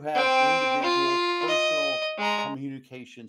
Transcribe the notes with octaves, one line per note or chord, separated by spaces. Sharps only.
C4 G5
F4
D#5
G#3 A#5